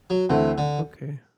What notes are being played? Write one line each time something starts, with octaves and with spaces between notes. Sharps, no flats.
F#3
D2 D3 E3 A3 C4 E4
D3